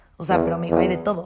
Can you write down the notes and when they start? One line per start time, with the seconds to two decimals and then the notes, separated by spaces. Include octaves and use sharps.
0.30 E2
0.69 E2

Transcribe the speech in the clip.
O sea, pero me dijo, hay de todo.